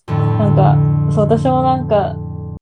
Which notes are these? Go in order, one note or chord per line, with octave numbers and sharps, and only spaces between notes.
F2 A2 D3